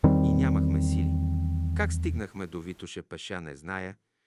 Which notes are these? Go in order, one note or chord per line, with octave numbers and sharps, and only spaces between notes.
E2 D#3 G3 C4